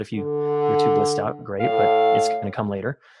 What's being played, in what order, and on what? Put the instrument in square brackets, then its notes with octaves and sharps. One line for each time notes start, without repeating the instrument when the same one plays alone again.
[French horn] D3
[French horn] A2 [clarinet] F5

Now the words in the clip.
if you you're too blissed out, great, but it's going to come later.